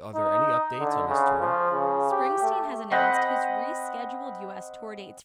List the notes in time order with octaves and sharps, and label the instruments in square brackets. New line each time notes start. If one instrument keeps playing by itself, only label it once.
[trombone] D#4
D3
C#3
F3
C#3
G4
A3
[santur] C4 D#5 F#5 B5